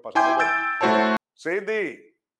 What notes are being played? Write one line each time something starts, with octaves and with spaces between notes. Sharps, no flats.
E4 G5 G#5 C6 D6 G6
E6 G6 A6 D7
A3 E4 F#4 C5 C#5 A5